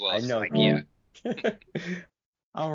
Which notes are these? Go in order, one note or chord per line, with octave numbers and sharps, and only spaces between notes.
D3 F#3 A3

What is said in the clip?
well. I know, like, yeah. All